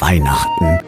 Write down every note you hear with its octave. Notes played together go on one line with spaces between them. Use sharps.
A#5
A#5
E5